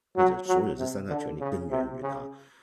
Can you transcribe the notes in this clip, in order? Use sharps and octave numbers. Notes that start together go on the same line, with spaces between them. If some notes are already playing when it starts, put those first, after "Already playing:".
F#3
F#3
C3
D3
C#3
C3
C#3